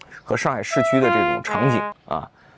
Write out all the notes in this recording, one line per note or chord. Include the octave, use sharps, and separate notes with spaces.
E5
F4
G#3